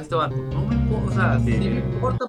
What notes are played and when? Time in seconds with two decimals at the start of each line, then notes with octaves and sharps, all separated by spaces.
0.10 C3
0.30 C3
0.51 C#2
0.71 C2 A#3
0.91 A#2
1.11 A#2 G#3
1.31 C2
1.51 C2 F#3
1.71 A#2
1.91 A#2